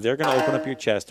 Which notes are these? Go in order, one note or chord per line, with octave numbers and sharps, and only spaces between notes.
C3
C#3
D#3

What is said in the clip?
they're going to open up your chest